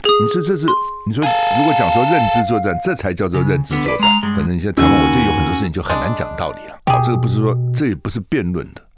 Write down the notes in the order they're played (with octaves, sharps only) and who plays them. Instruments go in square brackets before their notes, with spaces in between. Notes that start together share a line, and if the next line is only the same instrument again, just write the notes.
[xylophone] G#4 D#6
C6
[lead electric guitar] G#4 A4 [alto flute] F5
[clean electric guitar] C#3
D3 B3
B4 D5
G#3 A#5
G2 G#3
[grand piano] D#2 E6 [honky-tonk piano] C#3 [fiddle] F#4 G#5
[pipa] G#3 D4
[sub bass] B2 [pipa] G4 G#4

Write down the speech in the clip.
你说这是你说，如果讲说认知作战，这才叫做认知作战。反正你现在台湾，我觉得有很多事情就很难讲道理了。哦，这个不是说，这也不是辩论的。